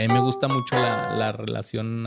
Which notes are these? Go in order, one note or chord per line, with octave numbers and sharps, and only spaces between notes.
G4
C#6
F#3 B3 C#4 F4